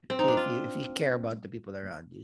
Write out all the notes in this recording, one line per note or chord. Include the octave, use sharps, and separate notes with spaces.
C4
D#4
D4
F4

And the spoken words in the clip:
if you if you care about the people around you.